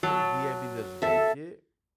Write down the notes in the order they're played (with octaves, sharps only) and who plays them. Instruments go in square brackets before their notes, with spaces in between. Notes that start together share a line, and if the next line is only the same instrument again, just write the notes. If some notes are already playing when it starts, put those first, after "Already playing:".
[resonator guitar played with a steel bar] F#3 [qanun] A5
[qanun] A4 E5